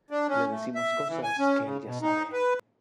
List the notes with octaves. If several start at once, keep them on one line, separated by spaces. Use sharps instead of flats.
D4
C#4
A3
E5
E3
G#5
C#4
C#3
B2
D#4
B4